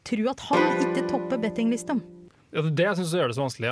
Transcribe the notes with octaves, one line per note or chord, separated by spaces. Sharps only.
F3 G3 D4 B4